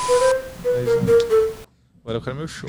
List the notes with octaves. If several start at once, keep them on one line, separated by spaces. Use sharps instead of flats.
B4
C5
B4
A#4
A#4
A4